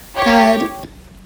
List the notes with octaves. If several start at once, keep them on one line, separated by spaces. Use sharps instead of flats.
G4 C#5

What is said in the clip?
that